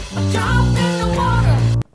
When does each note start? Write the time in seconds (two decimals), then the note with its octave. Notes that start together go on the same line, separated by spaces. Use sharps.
0.12 G2
0.48 B1
0.78 F3
1.23 A#1